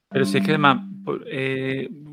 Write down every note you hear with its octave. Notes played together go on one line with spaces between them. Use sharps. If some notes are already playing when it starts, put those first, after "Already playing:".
G3
D4
G3